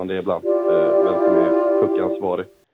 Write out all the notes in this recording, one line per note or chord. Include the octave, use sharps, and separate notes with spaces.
E4 F4 G4 D5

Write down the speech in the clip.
om det ibland, vem som är puckansvarig